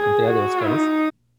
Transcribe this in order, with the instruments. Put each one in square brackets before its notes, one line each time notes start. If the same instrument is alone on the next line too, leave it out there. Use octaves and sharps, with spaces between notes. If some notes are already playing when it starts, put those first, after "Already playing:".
Already playing: [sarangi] G#4
F#4
D#4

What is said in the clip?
cantidad de Óscares,